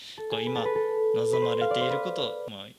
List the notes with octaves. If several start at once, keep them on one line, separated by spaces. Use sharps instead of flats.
A4
G#4
B4
A4
B4
A4
B4
C5
F5
D5
C5
B4